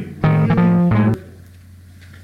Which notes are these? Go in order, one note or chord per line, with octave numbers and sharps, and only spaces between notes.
A2 D#3
E3
F3
A2 G#3